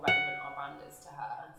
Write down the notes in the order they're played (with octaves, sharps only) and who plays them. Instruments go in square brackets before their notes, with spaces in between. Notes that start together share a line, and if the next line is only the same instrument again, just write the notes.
[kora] F#5